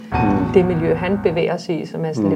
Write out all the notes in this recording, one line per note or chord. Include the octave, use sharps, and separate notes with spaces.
A1 E2 B2 F#4 A5 D#7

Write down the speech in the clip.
Mm, det miljø, han bevæger sig i, som er sådan Mm.